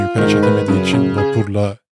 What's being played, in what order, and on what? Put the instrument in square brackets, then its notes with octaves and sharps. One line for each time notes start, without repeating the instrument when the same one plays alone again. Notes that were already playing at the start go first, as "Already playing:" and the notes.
Already playing: [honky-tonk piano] F4
[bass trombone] G#2 [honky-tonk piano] D#3
[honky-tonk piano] B4
[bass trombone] F#2 [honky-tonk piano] C#3
[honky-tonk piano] C#3
G#4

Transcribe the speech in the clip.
yukarı çekemediği için vapurla